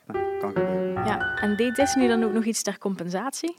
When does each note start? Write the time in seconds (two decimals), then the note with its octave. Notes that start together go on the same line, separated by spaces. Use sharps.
0.14 G4
0.56 F#3
0.96 A#1
1.20 F#6
1.37 A6
1.80 G5
2.01 F#4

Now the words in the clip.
Nou ja, kan gebeuren. Ja, en deed Disney dan ook nog iets ter compensatie?